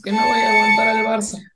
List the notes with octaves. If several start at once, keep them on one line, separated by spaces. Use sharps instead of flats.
A5 C#7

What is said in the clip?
que no vaya a aguantar al Barça.